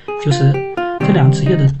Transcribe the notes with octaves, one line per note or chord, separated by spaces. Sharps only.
G#4
F4
G4
F4
C3 D#3 G3 C4 G4
D#4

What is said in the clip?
就是这两个职业的